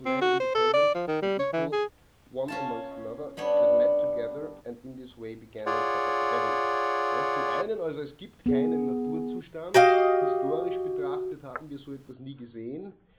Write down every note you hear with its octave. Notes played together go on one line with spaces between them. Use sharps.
C4
F#4
C5
A4
D5
F3
D#3
G3
C#5
E3
G#4
C#4 F4 A5
G3 B3 D4 C#5
F4 G#4 C#5 D5 F#5
B3 G#4
F#4 G4 D#5 F5